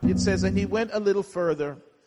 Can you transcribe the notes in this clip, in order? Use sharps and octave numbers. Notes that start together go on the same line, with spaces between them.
D1 F#2 B3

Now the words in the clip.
It says, And he went a little further